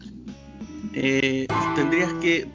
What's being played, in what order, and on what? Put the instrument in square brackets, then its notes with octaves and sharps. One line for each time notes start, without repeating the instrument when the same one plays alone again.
[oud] E3 [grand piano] G4 A5 C6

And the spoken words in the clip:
Eh, tendrías que.